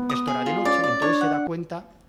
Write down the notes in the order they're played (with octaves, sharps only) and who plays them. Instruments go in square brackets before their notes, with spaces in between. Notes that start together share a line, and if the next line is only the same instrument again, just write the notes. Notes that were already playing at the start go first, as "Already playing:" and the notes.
Already playing: [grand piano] B3
[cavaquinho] D#6
G#4
F4
[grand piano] C#4 [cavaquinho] D5
[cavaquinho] D5
[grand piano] D4 [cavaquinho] C#5
[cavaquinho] F#5